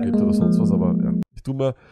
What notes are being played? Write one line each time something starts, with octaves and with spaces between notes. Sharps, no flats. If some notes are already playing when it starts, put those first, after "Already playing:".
Already playing: A#3
G#3
F3